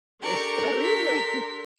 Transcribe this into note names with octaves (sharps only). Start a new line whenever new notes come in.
D4 G4 A4 A#4 D5 C#6
C6 B6